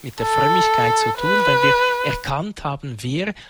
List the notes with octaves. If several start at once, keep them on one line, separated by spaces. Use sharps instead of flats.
A4
B4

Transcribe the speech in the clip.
mit der Frömmigkeit zu tun, weil wir erkannt haben, wer